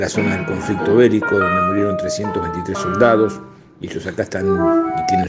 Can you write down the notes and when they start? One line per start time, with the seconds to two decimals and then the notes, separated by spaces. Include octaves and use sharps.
0.15 C2 D#3 E3 F#3 C#7 D#7
0.31 F6
0.49 F#1 C#2 C3 D#3
0.62 G#5 F6
0.78 F3 B3 E4 G4 A#4 B4
1.22 A#4
1.41 D#5
2.24 A4
2.74 G3
4.38 G4
4.57 E4
4.81 F#5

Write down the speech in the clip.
la zona del conflicto bélico, donde murieron 323 soldados, y ellos acá están y tienen